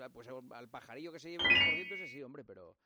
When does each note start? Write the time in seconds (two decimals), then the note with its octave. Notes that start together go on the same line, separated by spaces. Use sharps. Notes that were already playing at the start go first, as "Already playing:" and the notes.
1.39 G7
1.45 B6
1.50 D#7
1.55 F7
1.61 C#7